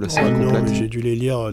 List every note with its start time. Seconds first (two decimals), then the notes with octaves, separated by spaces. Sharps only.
0.17 C3 G#3 A4 D#5 G#5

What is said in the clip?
la Oh série non, complète mais j'ai dû les lire.